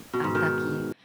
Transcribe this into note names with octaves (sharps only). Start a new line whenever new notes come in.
B2
G#2
D#3